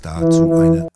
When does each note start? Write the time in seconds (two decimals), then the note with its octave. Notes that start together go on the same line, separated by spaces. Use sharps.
0.18 E3
0.46 E3